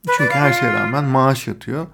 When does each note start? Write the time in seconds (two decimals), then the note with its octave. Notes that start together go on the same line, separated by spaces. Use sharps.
0.07 B4
0.19 D5
0.31 F5
0.42 F4